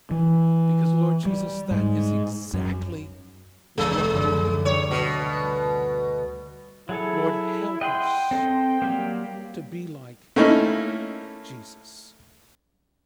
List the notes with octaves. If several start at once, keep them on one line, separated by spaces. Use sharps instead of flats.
E3
G3
G#2
F#2
F1 D2 G#3
F#2 D3
G3 D4 C#5
B2
F#6
F#3 E4 G#4 A4
D#5 F#5 G5 C6
C4 A4 D#5
F#3 G3 A#3
A3 A#3 C#4 D#4 E4